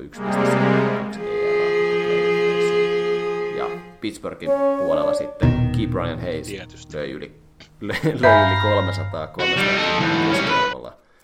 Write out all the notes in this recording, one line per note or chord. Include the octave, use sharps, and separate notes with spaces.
C3 G3 G#3 A#3
F3 G#4
C#4 C#5
D4
D#1 B2 D#3
G2 E5 F5 G#5 A#5 B5 G6
F#4
G3 D#4
A4 D#5
G#2 E3
G3 C#4
A4 B4